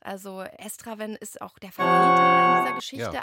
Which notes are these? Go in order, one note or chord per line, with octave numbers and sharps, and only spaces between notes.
C3 F3 C#5 F#5 C#6